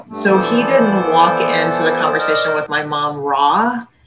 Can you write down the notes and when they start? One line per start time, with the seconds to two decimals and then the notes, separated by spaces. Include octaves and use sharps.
0.09 G2 A3
0.27 E3 F3 B3 A4 C5 D5
2.19 A#4 C5 D5 D#5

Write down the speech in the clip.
So he didn't walk into the conversation with my mom raw